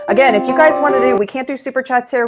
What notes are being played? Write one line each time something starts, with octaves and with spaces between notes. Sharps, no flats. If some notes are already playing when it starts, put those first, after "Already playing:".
Already playing: D5
F4
C4
C4
D5
G4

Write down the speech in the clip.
Again, if you guys want to do, we can't do super chats here.